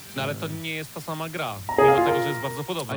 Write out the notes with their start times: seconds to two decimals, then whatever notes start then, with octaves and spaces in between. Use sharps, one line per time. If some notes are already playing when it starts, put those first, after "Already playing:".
1.69 A#5
1.78 G#4
1.88 F5
1.98 F4
2.07 A#4